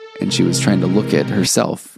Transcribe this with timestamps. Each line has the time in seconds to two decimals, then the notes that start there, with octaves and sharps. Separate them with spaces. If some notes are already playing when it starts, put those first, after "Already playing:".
Already playing: A4
0.22 C3 E3 G#3 A#4
1.05 B2 G3 C4